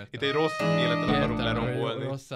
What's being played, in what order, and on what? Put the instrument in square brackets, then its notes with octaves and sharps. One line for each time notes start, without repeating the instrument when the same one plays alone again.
[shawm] D#5
[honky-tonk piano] G#2 E3 [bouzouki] D4
[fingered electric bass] A1 A3 [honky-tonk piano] F#5 D#6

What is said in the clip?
Itt egy rossz életet akarunk hogy lerombolni.